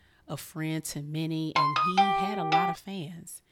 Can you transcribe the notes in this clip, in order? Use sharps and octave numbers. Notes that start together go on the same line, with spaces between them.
C6
D#6
G4
G4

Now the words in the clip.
a friend to many, and he had a lot of fans.